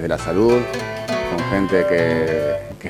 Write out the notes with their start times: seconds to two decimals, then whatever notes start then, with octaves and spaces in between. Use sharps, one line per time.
0.18 A2 A4
0.49 F#3 A3 G4
0.74 B3
0.79 A2 A3
1.08 F#3 A3 B3
1.38 B2 C4
1.69 G3
1.98 B2 B3
2.27 G3 A3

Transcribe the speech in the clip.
de la salud, con gente que, que